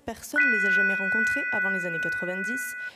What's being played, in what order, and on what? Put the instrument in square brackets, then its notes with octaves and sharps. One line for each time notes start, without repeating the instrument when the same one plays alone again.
[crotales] F#6 B6 D#7